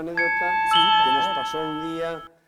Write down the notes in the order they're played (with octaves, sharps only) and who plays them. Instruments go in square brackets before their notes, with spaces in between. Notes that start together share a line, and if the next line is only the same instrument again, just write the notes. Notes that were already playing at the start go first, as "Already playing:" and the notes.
[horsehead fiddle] A5 [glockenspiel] G#6 C#7
[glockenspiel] E6 F#7 G7